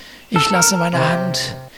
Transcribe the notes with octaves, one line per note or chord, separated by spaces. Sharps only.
A4
A#4
C3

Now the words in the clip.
Ich lasse meine Hand,